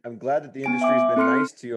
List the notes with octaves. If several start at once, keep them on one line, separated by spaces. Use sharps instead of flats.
B3 G#5 D7
E5 G5 D6
C4 A4 C6 F6 C#7